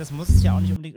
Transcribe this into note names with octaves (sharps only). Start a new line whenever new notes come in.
F#2